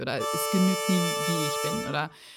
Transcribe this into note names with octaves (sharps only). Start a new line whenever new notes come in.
A4 D5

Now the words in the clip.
oder es genügt nie, wie ich bin. Oder